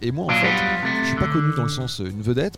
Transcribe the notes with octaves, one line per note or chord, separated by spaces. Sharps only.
A#2 F#3 D4 F4
F#3 G3 B3 F4
C3 A3
D3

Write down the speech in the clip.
Et moi, en fait, je suis pas connu dans le sens euh, une vedette.